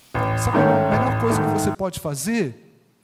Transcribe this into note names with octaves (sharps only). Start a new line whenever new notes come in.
A1
G#2 D#3 A3 C#4
A1
G#2 D#3 A3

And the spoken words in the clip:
Sabe a melhor, melhor coisa que você pode fazer